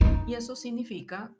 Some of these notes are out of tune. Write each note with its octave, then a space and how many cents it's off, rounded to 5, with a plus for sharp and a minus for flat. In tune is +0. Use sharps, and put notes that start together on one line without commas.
D#4 +5